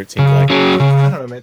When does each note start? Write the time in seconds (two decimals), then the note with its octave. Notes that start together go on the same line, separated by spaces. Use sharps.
0.19 C#3
0.50 F#3 C#4 G#4
0.80 C#3